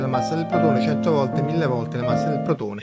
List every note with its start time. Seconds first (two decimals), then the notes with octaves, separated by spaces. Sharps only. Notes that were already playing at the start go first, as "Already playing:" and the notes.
Already playing: A2 F3 C4 D5
0.13 D#5 G5
0.52 A2 F3 A3 C4 D5 F5
1.31 D#3 A#3
2.02 D#5
2.09 D#3 A3 C4 D5 F5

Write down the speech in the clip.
la massa del protone, 100 volte, 1000 volte la massa del protone.